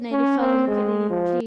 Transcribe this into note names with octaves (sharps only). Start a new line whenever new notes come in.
C#4
C4
G#3
F3